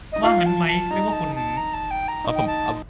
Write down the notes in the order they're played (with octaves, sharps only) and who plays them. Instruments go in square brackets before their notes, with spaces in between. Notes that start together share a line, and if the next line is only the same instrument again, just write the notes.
[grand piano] D#4 [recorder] D#5
[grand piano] F4 [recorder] F5
[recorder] A5
A5
[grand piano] D#4 [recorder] A#5
[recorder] A5
A5
A#5
A5
G5
A#5
[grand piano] D#4
[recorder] G5
A5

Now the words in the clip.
ว่างั้นไหมเรียกว่าคนเออผมเอา